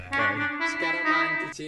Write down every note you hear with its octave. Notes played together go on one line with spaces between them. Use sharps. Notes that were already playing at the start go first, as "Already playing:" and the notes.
C#4
D4
D4
E4
E4
D#4
E4